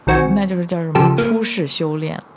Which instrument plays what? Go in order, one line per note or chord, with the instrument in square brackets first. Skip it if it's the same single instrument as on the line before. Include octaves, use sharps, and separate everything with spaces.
[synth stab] B1 D#3 C4 F#4 G#5 C#6
C#3 F3 G4 A4
A#3 D#7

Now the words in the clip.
那就是叫什么出世修炼。